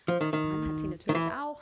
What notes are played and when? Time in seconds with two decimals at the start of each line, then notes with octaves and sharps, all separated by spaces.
0.08 F3
0.21 D#3
0.33 D#3
1.09 D#3
1.15 E3